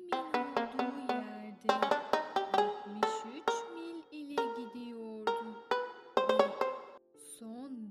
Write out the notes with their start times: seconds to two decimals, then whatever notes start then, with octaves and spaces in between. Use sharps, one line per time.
0.12 C4
0.34 B3
0.57 A#3
0.79 B3
1.09 B3
1.69 C4
1.82 C#4
1.91 D4
2.13 D#4
2.36 G4
2.54 G4
2.58 G#4
3.03 A4
3.48 A#4
4.38 A#4
5.27 A#4
5.71 B4
6.17 C5
6.29 C5
6.39 C#5
6.61 C5